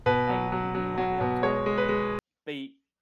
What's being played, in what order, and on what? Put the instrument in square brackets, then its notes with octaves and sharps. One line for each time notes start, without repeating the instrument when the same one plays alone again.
[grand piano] B2 B4
F#3
F#3
F#3
F#3
B2
G#3 C#5
G#3
B4
G#3